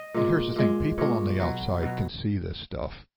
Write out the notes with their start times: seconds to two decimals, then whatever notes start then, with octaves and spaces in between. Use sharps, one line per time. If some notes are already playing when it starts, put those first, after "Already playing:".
Already playing: D#5
0.14 A#2 G#3
0.56 A#2 G#3
0.98 A#2 G#3 C#5
1.40 B2 F#3
1.82 B2 F#3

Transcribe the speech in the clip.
here's the thing people on the outside can see this stuff,